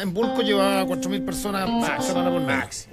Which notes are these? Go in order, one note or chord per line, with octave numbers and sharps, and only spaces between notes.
C4
A#3
D4
C4
C4